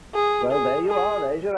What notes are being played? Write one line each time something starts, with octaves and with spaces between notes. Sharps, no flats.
G#4
G#4
G#4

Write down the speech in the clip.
Well, there you are. There's your